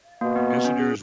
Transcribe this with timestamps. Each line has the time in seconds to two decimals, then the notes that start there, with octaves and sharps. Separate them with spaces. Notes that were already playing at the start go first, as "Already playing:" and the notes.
0.21 B2 A#3
0.36 B3
0.50 B3
0.65 C#4
0.79 G#4